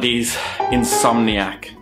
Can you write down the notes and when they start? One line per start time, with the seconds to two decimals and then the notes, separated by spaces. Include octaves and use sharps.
0.60 G4 G5
0.92 G#4 G#5